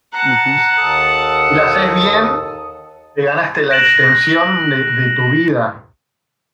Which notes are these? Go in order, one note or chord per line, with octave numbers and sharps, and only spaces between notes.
F#5 A5 A#5 F#6
D#2 A4 D#6
F#6 A#6 D7 E7 F#7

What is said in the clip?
Ujú. Si la haces bien, te ganaste la extensión de, de tu vida.